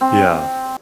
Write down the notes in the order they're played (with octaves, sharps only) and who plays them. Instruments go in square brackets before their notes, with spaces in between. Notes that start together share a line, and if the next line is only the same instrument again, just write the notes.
[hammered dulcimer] C4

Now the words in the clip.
Ja.